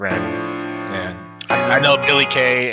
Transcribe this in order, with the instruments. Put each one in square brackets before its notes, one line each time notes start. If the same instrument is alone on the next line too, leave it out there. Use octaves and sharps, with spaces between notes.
[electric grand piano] A2 F3 D4
[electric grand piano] F#2 B2 [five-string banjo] C#4 [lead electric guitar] G#4
[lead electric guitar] G#4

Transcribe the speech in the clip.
random. And Yeah. I, I know Billie Kay